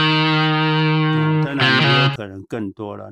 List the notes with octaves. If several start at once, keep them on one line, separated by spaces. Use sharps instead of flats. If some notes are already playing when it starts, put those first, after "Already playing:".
Already playing: D#3
C3
D#3
C#3